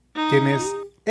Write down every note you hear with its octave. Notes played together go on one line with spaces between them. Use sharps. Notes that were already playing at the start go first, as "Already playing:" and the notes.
D#4